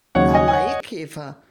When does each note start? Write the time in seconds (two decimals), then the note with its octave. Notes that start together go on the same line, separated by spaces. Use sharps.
0.15 D#2 C#3 F#3 D#4 C#5 F#5
0.34 D#5 G#5
0.48 G#5
0.53 C#5 F#5